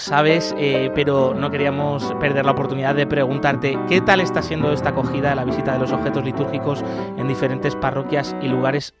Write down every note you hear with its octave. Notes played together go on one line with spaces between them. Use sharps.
G3
D#4 A4 C5 D#5
G3
D#4 A4 C5 D#5
F#2
F#3 A3
F#2
F#3 A3
A2
G3 B3 F#4
A2
G3 B3 F#4
F#3
A3 D#4
F#3
A3 D#4
B2
G3 D#4 F#4
B2
G3 D#4 F#4
E2
B2 G3 C4
E2
B2 G3 C4
D#2
D#3 A3 E4 G4
D#2
D#3 A3 E4 G4
A2
F#3 A3 C4 E4
A2
F#3 A3 C4 E4
G3
D#4 F#4 B4
G3
D#4 F#4 B4
F#3
B3 D#4
F#3
B3 D#4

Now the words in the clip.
sabes, eh, pero no queríamos perder la oportunidad de preguntarte qué tal está siendo esta acogida de la visita de los objetos litúrgicos en diferentes parroquias y lugares